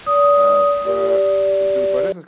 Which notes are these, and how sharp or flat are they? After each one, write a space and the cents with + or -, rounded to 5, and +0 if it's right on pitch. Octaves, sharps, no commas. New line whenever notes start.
D5 -35 D#6 +5
G4 +0 D5 -15